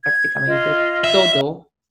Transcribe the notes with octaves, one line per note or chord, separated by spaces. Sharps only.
G#6
F4 D#5
E5